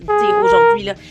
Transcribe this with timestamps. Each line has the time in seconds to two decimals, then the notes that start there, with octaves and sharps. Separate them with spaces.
0.09 G#4
0.43 A#4